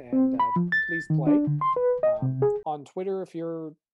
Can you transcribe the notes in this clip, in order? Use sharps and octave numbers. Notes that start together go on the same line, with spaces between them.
C4
B5
F3
A6
D#3
D4
D3
C6
B4
D#5
C3
G#4